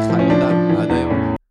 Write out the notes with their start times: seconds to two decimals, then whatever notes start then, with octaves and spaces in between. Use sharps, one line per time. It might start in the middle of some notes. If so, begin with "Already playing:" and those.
Already playing: A2 E4
0.10 F3
0.19 C#4
0.30 F3 D4
0.50 F3
0.69 E3
0.89 E2
1.10 A2 C#4